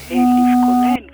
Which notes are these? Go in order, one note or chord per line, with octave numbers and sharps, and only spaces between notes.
B3